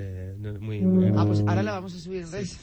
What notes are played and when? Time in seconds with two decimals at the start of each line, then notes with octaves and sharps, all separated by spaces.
0.79 F#3
0.91 F#3
1.03 G#2